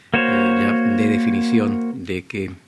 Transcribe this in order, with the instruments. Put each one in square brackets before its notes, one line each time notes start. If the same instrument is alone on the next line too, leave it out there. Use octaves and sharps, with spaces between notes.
[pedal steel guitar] A#3 F#4 C5 C#5